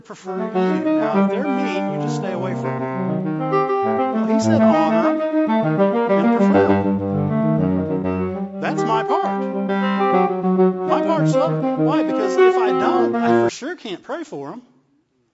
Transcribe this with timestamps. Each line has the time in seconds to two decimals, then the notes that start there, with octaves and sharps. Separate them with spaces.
0.24 F#3
0.38 A3
0.53 F#3
0.68 D#4
0.83 D#4
0.98 A3
1.14 G3
1.28 G3
1.43 G3
1.58 D4
1.73 G3
1.88 D3
2.03 A#3
2.18 G3
2.33 C3
2.48 A#3
2.63 C3
2.78 C3
2.93 F#3
3.08 D#3
3.22 D#3
3.38 C4
3.52 G4
3.68 G4
3.83 A2
3.98 C4
4.13 A3
4.27 A3
4.42 A2
4.58 A3
4.72 D#4
4.88 A3
5.02 D#4
5.18 D#4
5.33 D#4
5.47 A3
5.63 D#3
5.78 G3
5.93 A#3
6.08 G3
6.23 A#3
6.38 G3
6.53 G2
6.68 G2
6.83 G2
6.97 G2
7.13 D3
7.28 A3
7.43 D#3
7.57 F#2
7.73 D#3
7.88 F#2
8.03 F#2
8.17 F#3
8.32 G3
8.47 G3
8.63 D#3
8.77 G4
8.92 G4
9.08 G4
9.23 G3
9.38 C4
9.52 G3
9.67 G3
9.82 C4
9.97 G4
10.13 F#3
10.27 F#3
10.42 F#3
10.57 F#3
10.72 F#3
10.88 D#4
11.02 G3
11.17 D#3
11.32 C4
11.47 D#3
11.62 C4
11.77 D#3
11.92 D#4
12.07 C4
12.22 F#4
12.38 F#4
12.52 F#4
12.67 C4
12.82 A#2
12.97 A#3
13.13 A#3
13.27 A#2